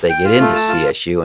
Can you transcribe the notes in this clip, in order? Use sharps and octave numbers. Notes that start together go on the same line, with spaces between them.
G5
F4
A3
A5
F4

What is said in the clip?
they get into CSU.